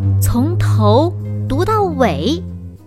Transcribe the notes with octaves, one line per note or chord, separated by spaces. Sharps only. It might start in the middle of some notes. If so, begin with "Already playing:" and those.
Already playing: G2
G#2
G#2
F2